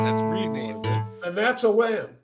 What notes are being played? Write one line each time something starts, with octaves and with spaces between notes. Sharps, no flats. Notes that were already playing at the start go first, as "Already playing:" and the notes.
Already playing: A2 A3
A2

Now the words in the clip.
That's pretty read more of it. and that's a win.